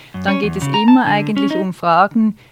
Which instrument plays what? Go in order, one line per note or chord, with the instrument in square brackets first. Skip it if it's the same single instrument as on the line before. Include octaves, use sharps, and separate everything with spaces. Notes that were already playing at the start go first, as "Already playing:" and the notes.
[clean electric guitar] F#2
C#4
E2
C#3
A#5
A5
D3
C#4
D#4